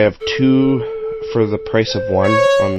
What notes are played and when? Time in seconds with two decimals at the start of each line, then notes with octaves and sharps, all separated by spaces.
0.20 A4
1.85 C5
2.23 C#5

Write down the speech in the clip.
have two for the price of one on